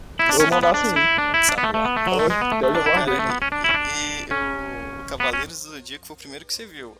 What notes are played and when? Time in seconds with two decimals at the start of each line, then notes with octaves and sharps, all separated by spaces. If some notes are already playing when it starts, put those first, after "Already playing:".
0.19 E4
0.29 D4
0.40 C#4
0.52 B3
0.63 B3
0.74 D4
0.96 E4
1.18 D4
1.34 E4
1.49 D4
1.58 B3
1.64 A3
1.74 A3
1.85 B3
1.96 A3
2.07 F#3
2.19 A3
2.30 G#3
2.41 B3
2.52 A3
2.63 A3
2.75 D4
2.86 E4
2.96 D4
3.08 B3
3.19 A3
3.30 B3
3.42 C#4
3.52 D4
3.64 C#4 E4
3.74 D4
4.31 C#4
5.20 B3
5.33 C#4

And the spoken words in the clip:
Eu vou mandar sim. No WhatsApp lá. Hoje, até hoje eu Porra, guardei, cara, mano. e, e- e o, o Cavaleiros do Zodíaco foi o primeiro que você viu.